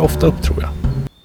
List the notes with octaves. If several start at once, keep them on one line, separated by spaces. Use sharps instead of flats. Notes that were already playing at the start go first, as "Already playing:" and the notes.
D2
F3
D2
C#3 G3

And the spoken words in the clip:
ofta upp tror jag.